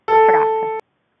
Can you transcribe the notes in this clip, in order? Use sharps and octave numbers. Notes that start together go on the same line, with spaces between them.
A4